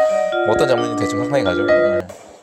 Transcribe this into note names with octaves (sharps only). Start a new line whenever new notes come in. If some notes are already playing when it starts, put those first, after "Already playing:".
Already playing: D#5 F#5
D5
F4
G#4
D4
B4
D4
F4
B4 D#5